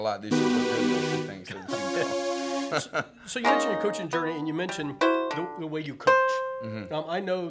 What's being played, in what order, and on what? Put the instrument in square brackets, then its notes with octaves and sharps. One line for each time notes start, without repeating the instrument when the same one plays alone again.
[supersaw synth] D#3 B3 F#4 G4 B4
C#4 F4 C#5
[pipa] G#3 A#3 C#4 D#4
B3
G3
E4 F#4 C5
D3
C5